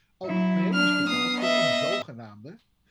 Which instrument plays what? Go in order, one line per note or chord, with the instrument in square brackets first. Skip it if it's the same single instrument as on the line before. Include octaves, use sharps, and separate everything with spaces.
[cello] F#3 E4
[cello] D4 [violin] F6
[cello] B3 [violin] D#6 C7
[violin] D#5 E5